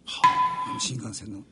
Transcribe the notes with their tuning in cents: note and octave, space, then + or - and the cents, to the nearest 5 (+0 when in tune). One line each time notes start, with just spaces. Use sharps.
B5 +25